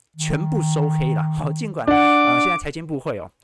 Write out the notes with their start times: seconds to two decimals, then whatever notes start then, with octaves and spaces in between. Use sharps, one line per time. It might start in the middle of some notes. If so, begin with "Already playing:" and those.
0.16 D#3
1.87 D4 F#5 D6